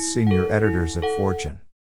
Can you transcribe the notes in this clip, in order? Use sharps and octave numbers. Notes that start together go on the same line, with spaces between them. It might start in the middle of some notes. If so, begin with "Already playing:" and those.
Already playing: E4
A4 F#5
E4
A4 F#5